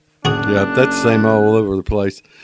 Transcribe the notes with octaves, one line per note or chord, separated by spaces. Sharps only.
F#1 D4 F#4 G#4 F#6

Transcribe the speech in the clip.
Yeah, that's the same all over the place.